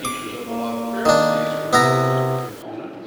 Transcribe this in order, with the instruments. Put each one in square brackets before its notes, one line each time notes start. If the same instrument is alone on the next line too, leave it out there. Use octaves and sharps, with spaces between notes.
[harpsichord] D6
[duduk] A#3
[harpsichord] D#3 D4
[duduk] C3 [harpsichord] B3 E4 A#5